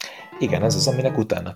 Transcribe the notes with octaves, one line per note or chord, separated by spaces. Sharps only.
E5 A5
F4 F#4
D3 F3 F#3 G#5
B2 D3 E3 F3 A3
G#5 G#6
D#4 E4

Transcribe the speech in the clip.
Igen, ez az, aminek utána